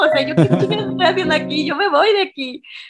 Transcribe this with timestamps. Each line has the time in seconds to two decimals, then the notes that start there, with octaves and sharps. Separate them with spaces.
0.05 D#5
0.12 C3 F5
0.50 F#3 C4 D#4
0.86 C3
1.24 F#3 C4 D#4